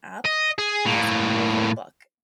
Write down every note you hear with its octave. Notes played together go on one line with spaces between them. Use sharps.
D#5
G#4
A2 A#3